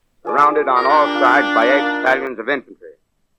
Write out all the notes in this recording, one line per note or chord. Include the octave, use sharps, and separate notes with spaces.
F4 G#4 D5
A#4 C#6 D#6
D4 G4 A#4 B5
F4 F5
A#3 D#4 A#4